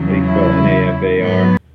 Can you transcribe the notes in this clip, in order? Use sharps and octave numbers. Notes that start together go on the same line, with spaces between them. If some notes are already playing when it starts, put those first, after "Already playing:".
Already playing: E2 C#3 F#3
E4
G#2 F#3 B3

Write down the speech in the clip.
How do you spell it? N A F A R